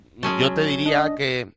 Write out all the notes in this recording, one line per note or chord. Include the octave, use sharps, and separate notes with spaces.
F#3 G#3 C#4 A5
D4 D#5